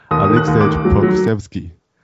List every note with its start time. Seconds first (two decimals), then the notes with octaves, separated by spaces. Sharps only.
0.11 D#2 D#6
0.24 D#6
0.30 D#3
0.36 F#6
0.47 D#2
0.61 D#3 D6
0.85 F#3
1.03 F#3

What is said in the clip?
Aleksej Pokusevski。